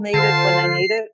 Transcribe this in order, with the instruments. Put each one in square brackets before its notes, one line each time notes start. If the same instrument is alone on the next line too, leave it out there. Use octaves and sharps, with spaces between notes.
[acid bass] D3 [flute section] F4 C5 [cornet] A5 [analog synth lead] C7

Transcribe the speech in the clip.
need it when they need it.